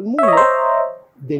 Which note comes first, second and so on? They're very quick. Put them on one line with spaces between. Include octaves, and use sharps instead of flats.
E5 C#5 D#5 A#5 C5